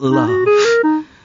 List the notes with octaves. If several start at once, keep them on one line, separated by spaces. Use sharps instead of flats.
D#4
F#4
G#4
A#4
D#4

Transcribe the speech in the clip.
love.